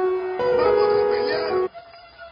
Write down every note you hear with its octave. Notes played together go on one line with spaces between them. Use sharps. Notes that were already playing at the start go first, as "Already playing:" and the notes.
Already playing: F#4
B4
A#4
G#4
F#4